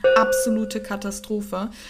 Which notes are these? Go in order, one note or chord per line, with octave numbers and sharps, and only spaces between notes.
C5